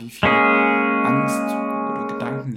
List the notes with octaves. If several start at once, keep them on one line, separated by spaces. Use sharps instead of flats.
G#3 A#3 C#4 G#4